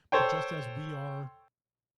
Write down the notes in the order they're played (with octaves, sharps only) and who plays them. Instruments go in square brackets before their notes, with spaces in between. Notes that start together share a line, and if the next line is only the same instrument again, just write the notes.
[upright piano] A4 C5 C#5 G5